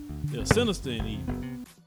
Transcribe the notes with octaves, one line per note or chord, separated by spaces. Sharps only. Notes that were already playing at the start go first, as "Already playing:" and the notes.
Already playing: D4
D2
D3
F#1 C4
F#2 D3
F#1
F#2 D3
F#1
E2 C3
F#1 B3
C3